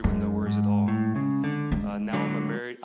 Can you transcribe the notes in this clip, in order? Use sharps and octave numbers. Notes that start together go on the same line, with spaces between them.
F#2 G#3
G#2
A2
C#3
D3
G#3
D3 F#3